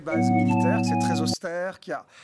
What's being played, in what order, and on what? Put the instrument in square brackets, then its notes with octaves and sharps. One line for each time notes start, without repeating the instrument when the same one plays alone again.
[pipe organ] A2 F#3 B3 F#5
A5
G#5